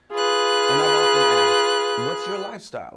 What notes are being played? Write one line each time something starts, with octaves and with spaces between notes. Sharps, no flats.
F4 G#4 B4 F#6